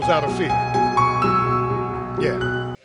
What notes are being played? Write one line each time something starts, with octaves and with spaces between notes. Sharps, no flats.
B1 G#5
B2 F#3
B1 G#5
B2 F#3 G#5
B1 C#6
B2 F#3 E6
B1
B2 F#3
B1
B2 F#3
B1 F#6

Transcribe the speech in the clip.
is out of fear. Yeah.